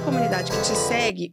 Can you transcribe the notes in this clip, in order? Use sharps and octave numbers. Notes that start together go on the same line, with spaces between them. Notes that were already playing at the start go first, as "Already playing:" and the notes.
Already playing: E2 C3 E3 G#3
F5
G#5
F2 D3 G#3 B3 D4 A5
B5